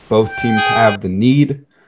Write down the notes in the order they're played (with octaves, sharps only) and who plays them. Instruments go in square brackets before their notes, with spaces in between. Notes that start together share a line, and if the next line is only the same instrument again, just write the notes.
[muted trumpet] G5
[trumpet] G#4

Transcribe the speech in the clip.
Both teams have the need.